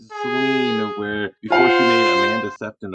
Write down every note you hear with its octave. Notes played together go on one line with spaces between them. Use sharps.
G#4
F4 C5 F5 F#5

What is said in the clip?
to Selene, where before she made Amanda Sefton